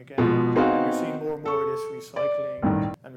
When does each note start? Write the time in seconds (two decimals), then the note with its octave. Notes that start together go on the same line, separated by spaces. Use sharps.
0.18 B2 F3 G#3
0.55 B3 C4 D#4 F#4 G#4 F5
1.45 A4 C#6
2.16 D5
2.62 A1 G2 D#3